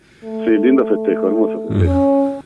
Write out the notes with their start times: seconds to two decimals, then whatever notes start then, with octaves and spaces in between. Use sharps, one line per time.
0.25 A3
1.87 C#4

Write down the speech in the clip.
Sí, lindo festejo, hermoso festejo.